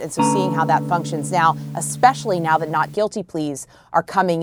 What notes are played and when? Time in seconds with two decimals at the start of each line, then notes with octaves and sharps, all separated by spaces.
0.18 D3 A3 C#4 B4 A#5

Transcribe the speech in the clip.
And so seeing how that functions now, especially now that not guilty pleas are coming